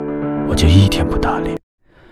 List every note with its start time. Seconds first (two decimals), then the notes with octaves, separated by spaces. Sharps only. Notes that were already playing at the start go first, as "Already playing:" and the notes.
Already playing: D2 D3 A3
0.08 D4
0.22 D3
0.37 D2
0.50 A3
0.64 D4
0.79 E3
0.93 E2
1.08 A3
1.22 E2
1.36 E3